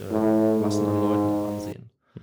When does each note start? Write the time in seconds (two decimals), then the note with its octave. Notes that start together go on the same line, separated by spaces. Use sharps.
0.11 A2
0.59 G#2